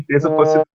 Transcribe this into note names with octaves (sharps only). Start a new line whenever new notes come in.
D#3